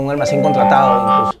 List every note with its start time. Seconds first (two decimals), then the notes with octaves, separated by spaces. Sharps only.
0.18 D5
0.27 G3 C5
0.44 G5
0.51 G3
0.59 A5
0.76 G3 D6
0.92 E6
1.00 G3
1.07 D6